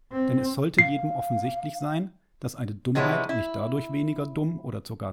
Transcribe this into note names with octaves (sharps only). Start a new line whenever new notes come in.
C4
F5 C7
C3 F3 G#3 B3 E4 C#5
E4